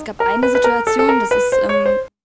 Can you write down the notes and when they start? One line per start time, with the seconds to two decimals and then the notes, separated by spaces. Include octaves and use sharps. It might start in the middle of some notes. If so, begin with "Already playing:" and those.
0.20 A#4
0.43 B4
0.55 B4
0.64 A#4
0.87 A4
0.99 A4
1.09 A#4
1.31 B4
1.52 C5
1.69 C#5
1.86 C5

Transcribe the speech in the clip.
es gab eine Situation, das ist ähm,